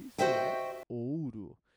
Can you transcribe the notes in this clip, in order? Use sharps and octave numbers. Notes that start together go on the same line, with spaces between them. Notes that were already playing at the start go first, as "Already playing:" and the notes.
F#4 G#4 C5 D#5 E5 G5